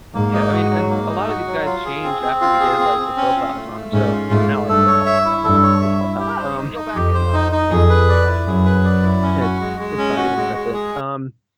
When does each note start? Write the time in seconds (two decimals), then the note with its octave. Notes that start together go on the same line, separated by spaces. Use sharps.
0.14 G#2 A#3
0.33 D#4
0.53 F#4
0.71 F#3
0.90 A#3
1.09 D#4
1.28 F#4
1.47 F#3
1.65 F4
1.85 G#4
2.03 C4
2.23 C4
2.41 F4
2.60 G#4
2.79 C4
2.98 C4
3.17 C#4
3.36 F4
3.55 A3
3.74 A3
3.93 G#2 C#4
4.12 F4
4.31 G#2 A3
4.50 A3
4.69 G2 A4
4.87 C#5
5.06 E5
5.25 E4
5.44 G2 A4
5.63 C#5
5.82 E5
6.01 E4
6.20 G4
6.38 C5
6.57 D#4
6.77 D#4
6.95 F2 G4
7.14 C5
7.33 D#4
7.52 D#4
7.71 F2 G#4
7.90 B4
8.09 D5
8.27 E4
8.46 F#2 G#4
8.65 B4
8.84 D5
9.04 E4
9.22 C#4
9.41 F#4
9.60 G#3
9.79 G#3
9.98 C#4
10.17 F#4
10.36 G#3
10.55 G#3
10.73 G#4